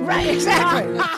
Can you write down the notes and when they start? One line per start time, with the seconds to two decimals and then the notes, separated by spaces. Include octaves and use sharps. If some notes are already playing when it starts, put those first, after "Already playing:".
Already playing: E3
0.10 F3
0.24 A#2
0.38 F3
0.53 F3
0.68 F3
0.82 A#2